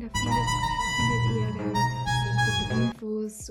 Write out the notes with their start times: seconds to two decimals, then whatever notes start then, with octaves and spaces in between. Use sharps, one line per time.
0.15 G#2 B5
0.26 A#2
0.31 A#5
0.37 B2
0.47 D3 B5
0.62 B3 A#5
0.79 A#3 B5
0.89 D3
1.00 B2
1.10 A#2
1.26 G#2
1.42 F#2
1.59 G#2
1.74 B2 A#5
2.06 B2 G#5
2.21 A#2
2.37 G#2 G#5
2.49 F#2
2.59 G#2
2.70 B2